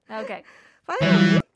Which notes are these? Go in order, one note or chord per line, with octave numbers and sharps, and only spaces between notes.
E3 F#3 G3